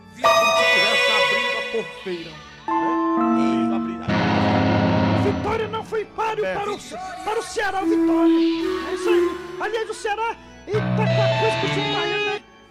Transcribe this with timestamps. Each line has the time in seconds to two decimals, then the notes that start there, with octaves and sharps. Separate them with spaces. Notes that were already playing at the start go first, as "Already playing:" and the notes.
0.24 E5 A#5 D6 D#6
0.56 B4 C#5
2.68 E4 A5 C6
3.17 A#3 E6
4.08 F2 G#2
7.81 E4
8.61 F#4
9.04 F4
10.74 B1
11.07 C#5 E5
11.32 E2 A5
11.63 D3
11.79 G#4